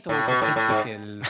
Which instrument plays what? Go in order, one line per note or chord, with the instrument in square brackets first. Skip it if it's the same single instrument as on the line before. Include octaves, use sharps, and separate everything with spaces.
[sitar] A2
B2
A2
A2
G#2